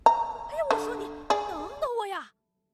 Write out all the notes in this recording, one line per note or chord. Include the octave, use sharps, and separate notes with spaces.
A#5
D3
G#4 D5